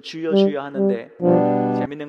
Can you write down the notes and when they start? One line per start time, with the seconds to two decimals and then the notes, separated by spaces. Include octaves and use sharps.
0.32 G3
0.77 G3
1.21 B2 F3 G3 B3 D4